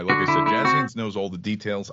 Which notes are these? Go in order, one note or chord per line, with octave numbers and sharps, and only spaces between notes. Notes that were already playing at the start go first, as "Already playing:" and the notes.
D3 F#4
D3 E4
A3 E4
C4 F#4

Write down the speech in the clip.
Like I said, Jazz Hands knows all the details.